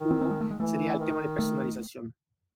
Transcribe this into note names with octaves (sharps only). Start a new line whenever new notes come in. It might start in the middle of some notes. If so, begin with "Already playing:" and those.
Already playing: D#3
C4
C4
G#3
A3
G#3
E3 A3
D#3
A3